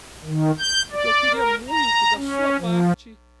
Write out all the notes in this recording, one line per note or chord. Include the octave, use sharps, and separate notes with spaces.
D#3
G6
D5
A#4
A#5
C#4
F3